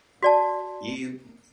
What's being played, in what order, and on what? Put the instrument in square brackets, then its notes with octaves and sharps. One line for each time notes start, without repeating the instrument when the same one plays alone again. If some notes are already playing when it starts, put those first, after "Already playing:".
[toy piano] F#4 D5 A5